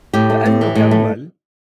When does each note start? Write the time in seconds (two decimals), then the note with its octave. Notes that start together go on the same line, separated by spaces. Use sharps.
0.13 A2 G4
0.30 A3
0.46 A2
0.61 E3
0.75 A2
0.91 A3